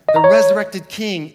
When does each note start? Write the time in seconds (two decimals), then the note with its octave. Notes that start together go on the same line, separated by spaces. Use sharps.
0.09 D#5
0.16 A#5
0.24 C#5